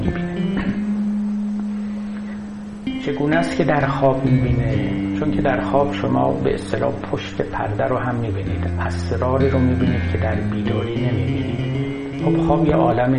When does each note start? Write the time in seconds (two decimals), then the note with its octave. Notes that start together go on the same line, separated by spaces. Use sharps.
0.05 F3
0.36 G3
0.68 G#3
2.87 C4
3.33 C4
3.80 C#3
4.26 C3
4.73 G2
8.46 F2
9.40 F2
9.80 G2
9.87 F2
10.34 G#2
10.66 A#2
10.96 C3
11.27 C#3
11.38 C3
11.49 A#2
11.59 C3
11.75 C#3
12.13 C#3
12.20 E3
12.68 E3